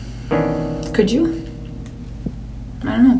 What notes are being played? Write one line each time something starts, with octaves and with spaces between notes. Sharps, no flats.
D#3 E3 B3 C#4 D4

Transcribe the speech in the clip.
Could you? I don't know.